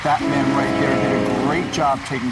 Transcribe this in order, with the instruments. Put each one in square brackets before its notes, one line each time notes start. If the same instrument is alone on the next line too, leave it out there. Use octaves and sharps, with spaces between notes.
[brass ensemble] B1 G#2 [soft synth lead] C#4 [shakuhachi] E4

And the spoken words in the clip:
that man right there did a great job taking